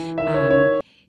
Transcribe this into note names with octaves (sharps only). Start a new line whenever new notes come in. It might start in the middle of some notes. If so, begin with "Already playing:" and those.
Already playing: E3
D#3 E5
C#5
D#3
C#5